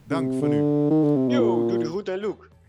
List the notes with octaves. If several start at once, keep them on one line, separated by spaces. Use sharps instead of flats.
C#3
C3
D3
D#3
D3
C3
B2
A#2